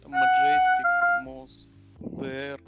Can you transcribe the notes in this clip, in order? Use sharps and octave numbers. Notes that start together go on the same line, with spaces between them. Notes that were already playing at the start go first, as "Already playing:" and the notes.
F#5
F5
F5